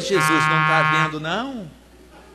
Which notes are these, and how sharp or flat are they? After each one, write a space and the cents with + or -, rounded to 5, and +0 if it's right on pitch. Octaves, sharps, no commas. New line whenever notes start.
D#3 -5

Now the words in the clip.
Jesus não está vendo, não?